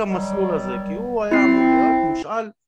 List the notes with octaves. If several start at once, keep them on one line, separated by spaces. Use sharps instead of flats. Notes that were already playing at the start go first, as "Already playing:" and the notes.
D#3 F#3 G3
C4 E4 C7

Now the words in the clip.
המסלול הזה, כי הוא היה אמור להיות מושאל